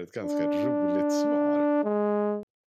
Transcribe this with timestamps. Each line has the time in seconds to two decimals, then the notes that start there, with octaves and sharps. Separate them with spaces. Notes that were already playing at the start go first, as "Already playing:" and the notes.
0.22 D4
1.84 G#3